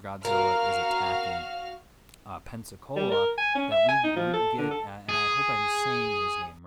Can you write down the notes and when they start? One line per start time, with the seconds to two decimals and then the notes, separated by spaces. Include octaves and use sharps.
0.25 F#4 A#4 F5 F6
2.96 G3
3.11 A#4
3.38 G#5
3.55 C#4
3.72 E5
3.89 G#5
4.04 D#4
4.16 F3
4.34 A4
4.58 D3
4.71 A4
5.09 G#4